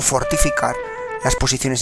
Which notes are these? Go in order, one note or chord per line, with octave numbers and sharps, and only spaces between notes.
D5
B4
A4
B4
A4
B4